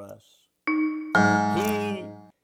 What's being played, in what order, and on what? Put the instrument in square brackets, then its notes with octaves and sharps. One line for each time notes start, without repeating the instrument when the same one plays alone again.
[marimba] D#4
[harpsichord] G#2 [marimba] F#3